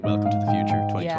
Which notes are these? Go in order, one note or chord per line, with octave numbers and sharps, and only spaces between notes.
G#2 D#5
G#2 F5
G#2 G5
G#2 G5